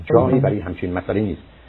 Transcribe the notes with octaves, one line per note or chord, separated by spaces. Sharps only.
D#3
E3
G2
F#2
C#3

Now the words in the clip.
جایی برای همچین مسئله نیست.